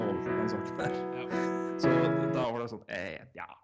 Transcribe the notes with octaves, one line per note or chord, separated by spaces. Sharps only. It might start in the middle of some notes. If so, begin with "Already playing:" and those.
Already playing: B2 F#3 E4
B2 F#3 E4
F#3 B3 E4
F#3 B3 E4
C#3 E3 C#4 E4